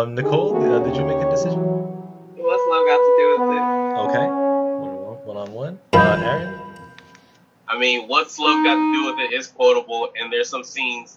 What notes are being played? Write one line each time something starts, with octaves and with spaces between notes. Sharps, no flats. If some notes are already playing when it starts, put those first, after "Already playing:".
D3 D#3 G4 G#4
A3 A#3 C4 D4 F#4 G#4
D#2 C#3 C#4 G4 C#5
E3 F#3
B4
B3
C#4
G2 D#3 F3 B5 G6
D#4